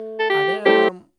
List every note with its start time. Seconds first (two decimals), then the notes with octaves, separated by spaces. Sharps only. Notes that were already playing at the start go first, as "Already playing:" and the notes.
Already playing: A3
0.19 A4
0.29 G4
0.65 A3 E4 G4 A4 C5